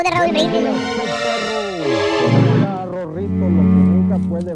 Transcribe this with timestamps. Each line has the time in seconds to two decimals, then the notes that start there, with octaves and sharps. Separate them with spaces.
0.22 A3 C4
0.66 A#4 F#5 C6
0.99 D5 F5 E6 A#6
1.76 E4 G#4 C#5 D5 A5 C6
2.21 A#2 C#3 E3 G3
3.13 F#2 A3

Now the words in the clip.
de Raúl Brindis, loco. show perro. Pues mira, Rorrito, lo que nunca puede